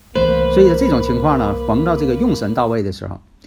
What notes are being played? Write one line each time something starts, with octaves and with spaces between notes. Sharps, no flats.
C2 E3 A3 A#3 B4 C5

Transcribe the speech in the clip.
所以这种情况呢，逢到这个用神到位的时候，